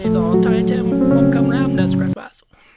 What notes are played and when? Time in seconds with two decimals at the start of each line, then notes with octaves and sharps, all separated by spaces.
0.04 A#2 F3 A3 A4
0.33 F#3 F#4
0.92 C#4
1.01 C4
1.11 C#3 C#4
1.77 A2 F#3